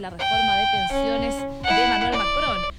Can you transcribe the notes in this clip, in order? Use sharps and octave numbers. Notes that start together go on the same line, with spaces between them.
G5
C#4
E4 F#5
D5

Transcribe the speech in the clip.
la reforma de pensiones de Emmanuel Macron.